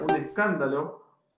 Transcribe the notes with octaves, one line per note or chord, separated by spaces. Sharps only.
G4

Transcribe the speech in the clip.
un escándalo